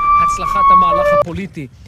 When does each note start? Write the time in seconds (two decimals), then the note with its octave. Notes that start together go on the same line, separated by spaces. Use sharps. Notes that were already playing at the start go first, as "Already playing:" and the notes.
Already playing: D6
0.42 C#6
0.92 D5